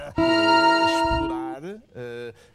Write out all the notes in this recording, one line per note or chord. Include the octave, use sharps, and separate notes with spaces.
E4 A#5 F6